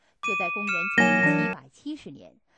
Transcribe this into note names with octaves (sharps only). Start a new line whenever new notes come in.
D6 D#7
F6 C#7 E7
F#2 A#3 D#4 G#5 G#6 A#6 E7
E3 D4 A5